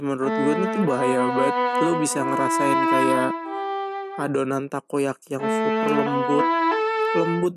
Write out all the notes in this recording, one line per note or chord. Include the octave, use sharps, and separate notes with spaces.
A3
B3
E4
G4
A3
B3
E4
A4